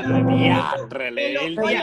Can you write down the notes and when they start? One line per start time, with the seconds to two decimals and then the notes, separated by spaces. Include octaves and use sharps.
0.02 C4
0.05 A#2
0.09 E3
0.13 F#3